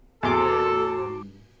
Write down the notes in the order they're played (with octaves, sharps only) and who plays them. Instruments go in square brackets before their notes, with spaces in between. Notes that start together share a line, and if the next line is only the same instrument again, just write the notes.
[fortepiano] E2 [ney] F#4 [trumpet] A4 [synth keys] A5 C6 D6